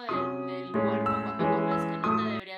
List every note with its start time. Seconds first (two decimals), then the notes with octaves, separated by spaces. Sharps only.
0.09 C3 F#3 C#4 D#6
0.74 A2 G#3 C#4
1.06 E6
1.39 E3 G#3 C#4
1.71 E6
2.04 A2 F#3 A3 D#6